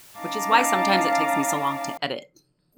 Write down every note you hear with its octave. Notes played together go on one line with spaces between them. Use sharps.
C#4 D#4 F5 A5 A#5 D6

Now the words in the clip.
Which is why sometimes it takes me so long to edit.